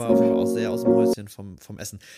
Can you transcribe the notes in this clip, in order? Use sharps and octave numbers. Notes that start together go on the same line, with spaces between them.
F#3 A#3 C#4
F#3 A#3 C#4